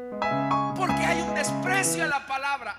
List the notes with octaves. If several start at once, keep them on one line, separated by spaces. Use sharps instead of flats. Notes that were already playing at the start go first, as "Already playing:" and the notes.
Already playing: B3
G#3
E5 G#5
C#3
G#3 G#5 C#6
C#3
C#2 E5 G#5
B3
G#3
C#3
B3
E3